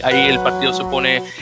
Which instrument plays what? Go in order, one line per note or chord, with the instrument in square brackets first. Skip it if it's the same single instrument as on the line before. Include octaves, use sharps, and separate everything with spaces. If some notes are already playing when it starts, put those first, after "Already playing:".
[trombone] F#3 [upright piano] B4 [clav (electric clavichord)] F#5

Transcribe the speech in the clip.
Ahí el partido se pone